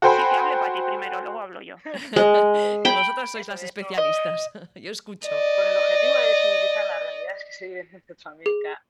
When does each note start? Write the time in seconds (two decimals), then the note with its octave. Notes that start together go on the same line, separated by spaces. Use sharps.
0.02 F#4 A4 C5 G5 G#5 B5
2.16 G#3
2.85 G5 B5
3.98 D#5
5.27 D5 D#5
8.46 G#4